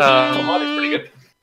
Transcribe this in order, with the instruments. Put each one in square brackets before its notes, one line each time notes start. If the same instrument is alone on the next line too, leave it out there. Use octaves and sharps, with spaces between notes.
[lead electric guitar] D4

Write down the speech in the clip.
Um, Tom Hardy's pretty good.